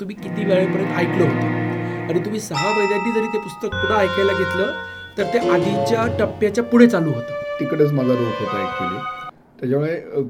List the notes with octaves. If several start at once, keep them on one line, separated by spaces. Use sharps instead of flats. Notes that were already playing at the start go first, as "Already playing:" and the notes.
A#2 D#3 F3 B3
G#5 A#5 D#6 E6 B6 E7
F#2 F#3 A#4 C5 F#6
A4 C5 E5 F5
F#3 B3 E4 F4 A4 B4
A2 C#3 E3 G3 A3 A#3
F#2 A#2 D#3
D5
B4 C5
F#5 D#6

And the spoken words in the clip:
तुम्ही किती वेळेपर्यंत ऐकलं होतं. आणि तुम्ही सहा महिन्यांनी जरी ते पुस्तक पुन्हा ऐकायला घेतलं तर ते आधीच्या टप्प्याच्या पुढे चालू होतं. तिकडेच माझा रोख होता ॲक्च्युली त्याच्यामुळे